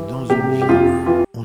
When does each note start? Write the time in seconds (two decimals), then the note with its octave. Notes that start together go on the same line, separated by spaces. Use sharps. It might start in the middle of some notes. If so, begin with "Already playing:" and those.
Already playing: E3
0.30 C3 G4
0.62 G4
0.69 F2 F4
1.06 E3 F4